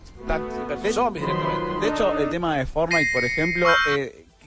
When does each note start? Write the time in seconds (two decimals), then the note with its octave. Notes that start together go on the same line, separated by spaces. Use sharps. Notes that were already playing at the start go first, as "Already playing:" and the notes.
0.22 A3 B3 F#4
1.18 D#3 F3 F#3 B4 B5 C6
1.79 D4 D#4 A4
2.91 A#6 C7 D#7
3.17 C#7
3.65 C#6 E6 F6 G6